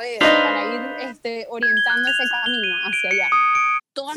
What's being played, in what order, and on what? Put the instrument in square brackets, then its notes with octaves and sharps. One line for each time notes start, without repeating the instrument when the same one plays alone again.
[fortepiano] D4 D#4 D#5 [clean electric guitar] B4 C5 F5
[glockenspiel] G#6
G7
F#6
F7
G7
D#7
D7
C#7
D#6
D7